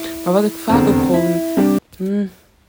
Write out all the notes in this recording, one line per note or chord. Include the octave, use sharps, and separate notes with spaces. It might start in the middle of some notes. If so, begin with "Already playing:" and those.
Already playing: E4
F1 E2 D3 C4
E4
C3 G3 D4 G4